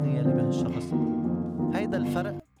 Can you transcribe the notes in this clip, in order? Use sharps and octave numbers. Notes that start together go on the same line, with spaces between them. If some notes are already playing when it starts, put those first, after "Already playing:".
Already playing: D3 F3 C4 F4
F3 C4 F4
F2
D#3 A#3 F4
F2
D#3 A#3 F4
G1